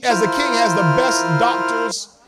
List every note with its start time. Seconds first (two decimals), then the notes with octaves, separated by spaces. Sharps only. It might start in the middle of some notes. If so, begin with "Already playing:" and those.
0.10 E4 F4 A#4 C5 F6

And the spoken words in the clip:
as the king, has the best doctors